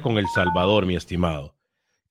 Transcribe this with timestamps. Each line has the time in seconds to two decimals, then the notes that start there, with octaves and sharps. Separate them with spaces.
0.25 A#5
0.36 F#6
0.46 A5